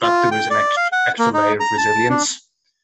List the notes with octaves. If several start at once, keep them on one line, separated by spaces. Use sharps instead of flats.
F4
G5
D5
F5
F#5
A#3
D#4
A#5
A5
D4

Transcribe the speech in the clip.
that there was an extra extra layer of resilience